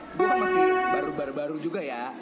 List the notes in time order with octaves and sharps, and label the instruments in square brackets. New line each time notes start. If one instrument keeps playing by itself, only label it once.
[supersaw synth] F#4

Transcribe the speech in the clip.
gue kan masih baru-baru baru juga ya.